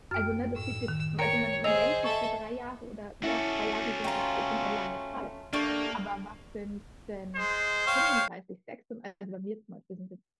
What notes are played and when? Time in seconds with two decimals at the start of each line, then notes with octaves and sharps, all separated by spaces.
0.11 F#2 G5 F6
0.56 A2 E6
0.88 D#3
1.19 A#4 C#5 G5 A#5 C#7
1.64 G#4 C5 D#5 E6 F7
2.04 A4 E5 C#6
3.23 C#4 E4 F#4 A4 E5
4.04 A3 F4 G5 A#5
5.53 G3 A3 A#3 D4 C#6
7.35 G#3 C5
7.87 C#5 F5 G5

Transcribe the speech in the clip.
Also, ne, das, das, also man, man denkt sich so drei Jahre oder ja, drei Jahre sind, sind eine lange Zeit. Aber was sind denn 35, 36, also bei mir zum Beispiel sind jetzt